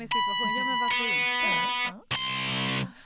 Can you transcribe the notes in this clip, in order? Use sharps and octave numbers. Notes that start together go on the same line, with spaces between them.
B5
B3
C2 C6